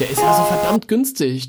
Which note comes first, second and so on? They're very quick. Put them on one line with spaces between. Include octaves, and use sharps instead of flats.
G#4 F4 G#3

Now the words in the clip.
Der ist ja so verdammt günstig.